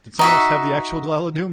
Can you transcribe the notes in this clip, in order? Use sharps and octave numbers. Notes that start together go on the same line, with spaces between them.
D#4 F#4 E5